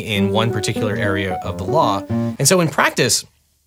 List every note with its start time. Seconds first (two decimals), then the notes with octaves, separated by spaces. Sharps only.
0.16 G3
0.50 F#4
0.76 B3
0.91 A#2
1.04 D#4
1.31 F#5
1.44 F2
1.68 F#4
1.82 D4
2.10 A#2